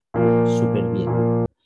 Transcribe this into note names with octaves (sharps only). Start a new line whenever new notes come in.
A#2 F3 A#3 F4
A#2 F3 A#3 F4